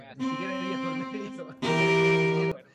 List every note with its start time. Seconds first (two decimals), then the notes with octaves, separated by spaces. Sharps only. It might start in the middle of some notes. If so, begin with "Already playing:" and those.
0.20 C4
1.62 E3 G4 A#4